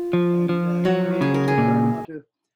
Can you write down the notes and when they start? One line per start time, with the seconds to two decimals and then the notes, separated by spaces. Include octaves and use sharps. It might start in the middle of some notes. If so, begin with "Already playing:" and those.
Already playing: F4
0.13 F3
0.49 F3
0.85 F#3 F#4
1.21 C#3 G#4
1.34 A#4
1.48 G#4
1.58 A#2